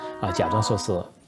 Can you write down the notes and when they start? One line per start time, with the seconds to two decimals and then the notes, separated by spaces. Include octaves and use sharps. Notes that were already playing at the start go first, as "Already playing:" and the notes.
Already playing: D#4 F#4
0.27 E4
0.35 D#4
0.43 B3
0.51 A#3
0.60 B3